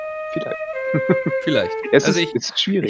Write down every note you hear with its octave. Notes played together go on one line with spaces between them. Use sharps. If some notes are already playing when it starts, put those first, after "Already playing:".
Already playing: D#5
C5
A4
G#4
A4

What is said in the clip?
Vielleicht. Vielleicht. Es also ist, ich, ist schwierig.